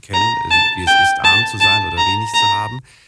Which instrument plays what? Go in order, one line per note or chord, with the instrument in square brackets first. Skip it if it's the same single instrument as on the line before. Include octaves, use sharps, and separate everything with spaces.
[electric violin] A#5
A5
G5
A5
A5
A#5
A#5